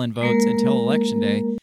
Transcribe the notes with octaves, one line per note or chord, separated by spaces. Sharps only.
G#3 A#3 A#4